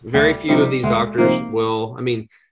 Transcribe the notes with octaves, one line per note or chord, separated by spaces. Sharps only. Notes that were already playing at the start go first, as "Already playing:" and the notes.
D2 G3
C3 F3 G3 C4 D#4
D2 G#3
C3 F3 A#3 C4 D#4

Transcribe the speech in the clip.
very few of these doctors will i mean